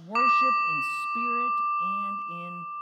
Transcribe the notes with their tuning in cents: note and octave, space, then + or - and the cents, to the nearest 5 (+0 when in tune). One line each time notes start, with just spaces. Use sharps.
D6 +10